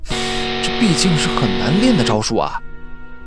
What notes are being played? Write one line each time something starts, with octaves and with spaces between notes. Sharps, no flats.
A#3 F#4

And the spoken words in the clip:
这毕竟是很难练的招数啊！